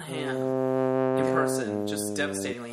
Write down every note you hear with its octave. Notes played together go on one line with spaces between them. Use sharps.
C3
G#2
G2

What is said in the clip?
Hamm. In Yeah. person, just devastatingly